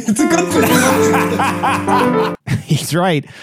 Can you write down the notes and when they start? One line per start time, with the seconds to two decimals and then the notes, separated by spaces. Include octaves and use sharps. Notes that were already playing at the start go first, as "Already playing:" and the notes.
0.19 F4
0.31 F3 E4
0.50 G2
0.56 A3 A4
0.69 F3 B3 B4
0.83 C4 C5
0.90 G2
0.96 A3 A4
1.09 F3
1.28 G2
1.48 F3
1.67 G2
1.87 D3 G3 G4
2.00 B3 B4
2.07 F3
2.13 A3 A4